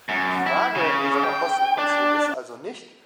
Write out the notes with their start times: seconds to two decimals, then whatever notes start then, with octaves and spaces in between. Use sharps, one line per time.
0.09 F#2
0.47 E4
0.75 C#3
1.24 G5
1.78 D4